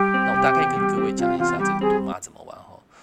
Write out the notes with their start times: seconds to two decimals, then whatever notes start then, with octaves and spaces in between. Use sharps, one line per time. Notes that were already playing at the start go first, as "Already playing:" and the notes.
Already playing: G3 G4
0.14 C4
0.34 C3
0.55 E2
0.76 G3
0.97 C4
1.18 C3 F4
1.39 E2 F4
1.60 G3 G4
1.81 C4 G#4